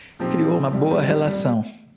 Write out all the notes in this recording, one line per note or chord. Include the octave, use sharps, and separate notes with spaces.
A#2 F3 C4 D#4 G4
G3
G3
G3
G3